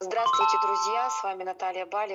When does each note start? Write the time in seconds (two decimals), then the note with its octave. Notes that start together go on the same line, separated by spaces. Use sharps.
0.18 D6
0.26 C6
0.33 E6
0.41 A5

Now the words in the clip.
Здравствуйте, друзья! С вами Наталья Бали.